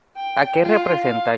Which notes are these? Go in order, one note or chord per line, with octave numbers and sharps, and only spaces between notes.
G5
F4
F5